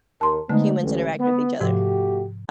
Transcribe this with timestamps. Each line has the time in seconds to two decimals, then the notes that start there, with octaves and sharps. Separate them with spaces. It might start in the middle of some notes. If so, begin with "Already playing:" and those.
0.21 D#2 A#4 A5 C6
0.49 D3 F3 G#3 A3 B3 D#4
0.82 A1
1.20 B3
1.61 G#2 C3 F3 A3 F#4 G4